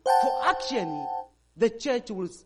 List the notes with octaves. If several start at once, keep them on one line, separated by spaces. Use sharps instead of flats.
C5 F#5 G5 A5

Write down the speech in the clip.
for action, the church will